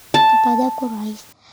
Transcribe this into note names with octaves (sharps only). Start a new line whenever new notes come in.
A5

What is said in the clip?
kepada Quraisy,